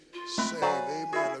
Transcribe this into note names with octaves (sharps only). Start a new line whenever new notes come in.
F4
G#3 A3 C4 B4
F#3 C5 D5 F5 G#5
E4 F#4 G#4